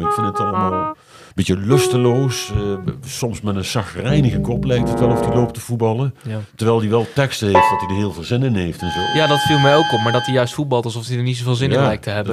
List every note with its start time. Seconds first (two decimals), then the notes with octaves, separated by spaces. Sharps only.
0.04 G#4
0.17 G#4
0.35 G#4
0.53 F#3
0.71 D#4
1.71 F#4
4.09 B1 D3 G3
4.75 E2 A#2
7.55 C#5 A5 B5
8.85 G#5 G6